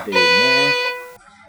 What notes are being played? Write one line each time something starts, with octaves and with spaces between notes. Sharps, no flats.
B4